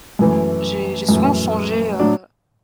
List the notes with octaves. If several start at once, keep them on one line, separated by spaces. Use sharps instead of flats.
F#2 E3 A3
F#2 E3 A3
A2 F#3 D4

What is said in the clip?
j'ai souvent changé euh,